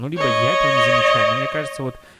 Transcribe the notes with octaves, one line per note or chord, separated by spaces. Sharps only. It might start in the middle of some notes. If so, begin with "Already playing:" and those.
C#5 D#5